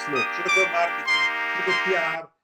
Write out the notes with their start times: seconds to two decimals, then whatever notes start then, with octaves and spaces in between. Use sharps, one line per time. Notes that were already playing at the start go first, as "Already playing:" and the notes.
Already playing: A#3 D4 G4
0.15 D#6
0.45 D6
1.06 A#3 D#4 G4 C6
1.69 C6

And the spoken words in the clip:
слов. Что такое маркетинг, что такое пиар,